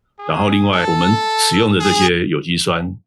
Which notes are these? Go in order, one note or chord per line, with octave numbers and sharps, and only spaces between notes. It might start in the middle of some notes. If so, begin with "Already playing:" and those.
G#4
A4
G#4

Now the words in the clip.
然后，另外我们使用的这些有机酸，